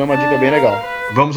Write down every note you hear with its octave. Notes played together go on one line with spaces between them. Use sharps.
D4 A5
A#4 F5
B4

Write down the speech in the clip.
é uma dica bem legal. Vamos